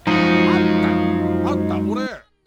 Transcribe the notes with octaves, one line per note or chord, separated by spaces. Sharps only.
F#2 F3 G#3 D#4 F#4